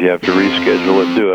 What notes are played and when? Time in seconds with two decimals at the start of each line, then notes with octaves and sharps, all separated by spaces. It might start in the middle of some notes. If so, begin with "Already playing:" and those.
0.24 C4 A4